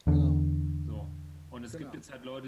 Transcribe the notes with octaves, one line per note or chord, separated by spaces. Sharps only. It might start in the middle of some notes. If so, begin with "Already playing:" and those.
E2 D3